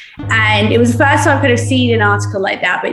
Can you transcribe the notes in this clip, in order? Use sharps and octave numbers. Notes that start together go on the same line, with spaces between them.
G#2 D4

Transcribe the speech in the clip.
And it was the first time I've kind of seen an article like that, but